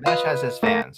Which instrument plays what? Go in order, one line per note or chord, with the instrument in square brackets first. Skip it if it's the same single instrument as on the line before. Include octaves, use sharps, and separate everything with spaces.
[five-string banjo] F4 D#5 [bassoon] B4
[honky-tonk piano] A3 A#6 [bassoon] A#3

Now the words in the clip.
Nash has his fans.